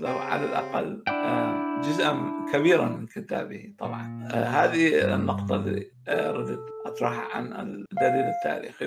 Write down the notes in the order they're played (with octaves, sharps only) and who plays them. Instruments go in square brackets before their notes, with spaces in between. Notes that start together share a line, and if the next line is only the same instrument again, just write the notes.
[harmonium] C#3 [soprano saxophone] C4 [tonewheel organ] G4 [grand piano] C#5 G5
[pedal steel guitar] D4 E4 D5 F#5 G5
[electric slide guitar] A#2
G2
[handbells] A4
F5